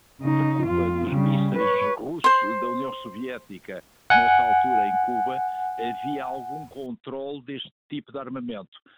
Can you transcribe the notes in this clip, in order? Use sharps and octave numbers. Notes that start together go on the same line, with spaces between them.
C#3 D#4
F2 F4
C#3 G3
B4 C#5
C5 C6
F#5 G#5